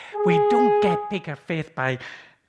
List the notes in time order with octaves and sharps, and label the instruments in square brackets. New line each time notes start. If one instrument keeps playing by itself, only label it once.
[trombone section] G#4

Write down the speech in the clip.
we don't get bigger faith by